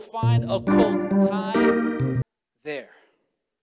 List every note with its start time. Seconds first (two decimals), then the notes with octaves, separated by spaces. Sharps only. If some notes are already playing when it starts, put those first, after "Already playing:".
0.23 A#2
0.67 G3 D4 F4
1.11 G3
1.54 A#3 D#4 G4 A#4
2.00 C3